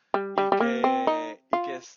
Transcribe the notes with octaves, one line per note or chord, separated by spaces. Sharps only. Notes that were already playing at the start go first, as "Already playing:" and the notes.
G3
G3
G3
A#3
C4
D#4
F4